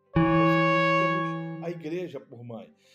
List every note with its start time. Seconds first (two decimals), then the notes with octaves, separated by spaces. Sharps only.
0.16 E3 C#5